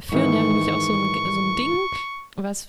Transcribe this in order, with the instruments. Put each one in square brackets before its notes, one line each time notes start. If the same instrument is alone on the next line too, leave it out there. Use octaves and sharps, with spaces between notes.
[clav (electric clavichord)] G#2 D#3 E3 [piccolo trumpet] C#6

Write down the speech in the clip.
führen. Die haben nämlich auch so ein, so ein Ding, was